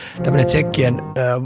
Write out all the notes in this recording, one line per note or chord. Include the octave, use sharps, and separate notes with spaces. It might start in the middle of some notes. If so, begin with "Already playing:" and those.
D2 C3 F3
A#1 G#2
G#1 G2 D#3